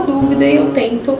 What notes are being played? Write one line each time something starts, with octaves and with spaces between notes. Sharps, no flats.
C#3 C#4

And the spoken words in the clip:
dúvida e eu tento